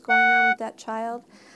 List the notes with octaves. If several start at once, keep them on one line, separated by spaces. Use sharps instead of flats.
F#5